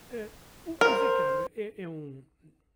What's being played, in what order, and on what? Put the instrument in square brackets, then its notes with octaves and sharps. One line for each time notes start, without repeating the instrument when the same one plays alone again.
[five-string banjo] A#4 [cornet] C5